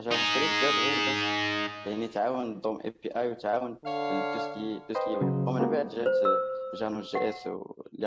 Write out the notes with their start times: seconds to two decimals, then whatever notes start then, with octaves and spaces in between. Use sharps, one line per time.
0.11 D#4 G#4
3.85 D3 C#5 F5
4.95 B4 C5 D#5 G5
5.21 C#3 F#3
5.59 G#3 A#3 B3 F4 F#4
6.06 C5
6.25 E6
7.15 F#5